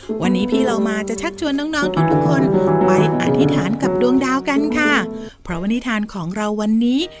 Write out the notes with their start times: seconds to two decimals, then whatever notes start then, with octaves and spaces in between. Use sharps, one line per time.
0.09 A3
0.24 B3
0.52 A3
0.67 G3
1.82 F#3
1.97 E3
2.11 D3
2.25 E3
2.40 G3
2.54 F#3
2.67 E3
2.81 F#3
2.98 E3
3.12 B2
3.26 C#3
3.41 D3
3.83 F#3
4.56 A3
4.70 B3
4.85 A3